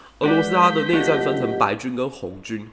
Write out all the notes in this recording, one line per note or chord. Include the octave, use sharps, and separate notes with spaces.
G#3 D4 F#4 B4 D5 G6 B6
F#1 A3 D4 F4 G4 D#5 F#5